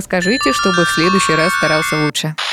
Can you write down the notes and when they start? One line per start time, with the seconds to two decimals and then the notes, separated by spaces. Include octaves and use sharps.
0.22 A6
0.41 D6
0.59 F6
0.74 G6
0.89 A6
1.04 C#6
1.15 A#6
1.39 C#7
1.54 F#6
1.67 C#7
1.82 C7